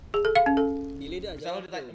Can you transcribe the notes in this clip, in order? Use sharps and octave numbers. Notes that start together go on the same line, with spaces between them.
G#4
A4
F5
C#4
A4